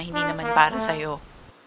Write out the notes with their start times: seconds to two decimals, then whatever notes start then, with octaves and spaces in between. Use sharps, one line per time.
0.14 D4
0.43 A#3
0.70 A3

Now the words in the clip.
na hindi naman para sa'yo.